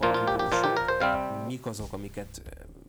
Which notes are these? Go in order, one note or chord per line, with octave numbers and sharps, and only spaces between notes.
A#2 F3 A#3 F4
F4
G4
G4
A#2 F3 A#3 F4
G4
A#4
C5
C3 G3 C4 F5